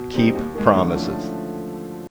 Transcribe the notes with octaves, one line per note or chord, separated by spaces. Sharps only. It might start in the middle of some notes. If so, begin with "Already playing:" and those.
Already playing: B2
G3 C4 D#4 G4
D#2
D#3 G#3
D3
F3 A3 C#4 E4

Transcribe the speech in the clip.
Keep promises.